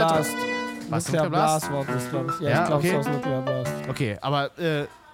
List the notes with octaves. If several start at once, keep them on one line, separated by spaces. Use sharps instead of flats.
A#3 D4 B4
F2
B2
E3
E6
A2
F4
A3
B3
C4
D5
D2